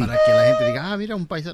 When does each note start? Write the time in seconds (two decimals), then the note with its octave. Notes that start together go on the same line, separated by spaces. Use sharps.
0.14 D#5